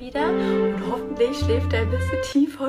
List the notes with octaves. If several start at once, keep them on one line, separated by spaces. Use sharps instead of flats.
G3 C4 A4
D4
F2
C5